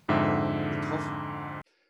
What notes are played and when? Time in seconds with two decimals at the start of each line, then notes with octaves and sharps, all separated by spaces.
0.08 F2 G#2 D3 E5 G5